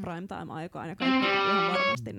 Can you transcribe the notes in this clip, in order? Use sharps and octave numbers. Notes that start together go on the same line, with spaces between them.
C4
G3
C#5